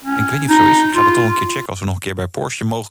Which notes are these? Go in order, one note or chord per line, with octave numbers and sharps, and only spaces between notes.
C#4
D#4
F4